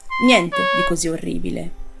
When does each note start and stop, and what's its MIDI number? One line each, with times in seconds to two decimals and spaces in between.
0.11 0.41 84
0.53 0.88 73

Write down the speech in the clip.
niente di così orribile.